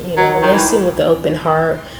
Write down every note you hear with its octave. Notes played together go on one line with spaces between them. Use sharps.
F#3
D#3
E3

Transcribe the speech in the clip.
You know, listen with an open heart,